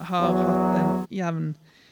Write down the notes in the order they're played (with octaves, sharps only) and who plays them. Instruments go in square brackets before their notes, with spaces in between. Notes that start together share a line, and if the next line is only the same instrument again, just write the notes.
[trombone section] E2 F#3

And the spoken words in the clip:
har hatt en jevn